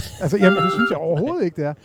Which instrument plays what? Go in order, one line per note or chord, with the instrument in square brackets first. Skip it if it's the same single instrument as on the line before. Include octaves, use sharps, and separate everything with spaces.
[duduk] G4 [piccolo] F5
[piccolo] E6
F6